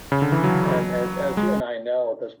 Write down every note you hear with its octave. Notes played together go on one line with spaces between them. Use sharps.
C#3
D3
E3
F#3
G#3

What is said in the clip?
And, as you and I know,